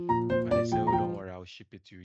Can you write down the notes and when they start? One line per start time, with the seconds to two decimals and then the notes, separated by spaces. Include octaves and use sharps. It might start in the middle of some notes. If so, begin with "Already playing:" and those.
Already playing: F3
0.09 A#2 A#5
0.30 A#2 C5
0.51 A#2 D5
0.72 F3 G5
0.87 A#5
0.92 F3 G5